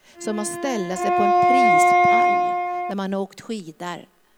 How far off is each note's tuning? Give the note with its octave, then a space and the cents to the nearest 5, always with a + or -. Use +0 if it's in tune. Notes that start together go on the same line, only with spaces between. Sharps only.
F4 -15
F4 +30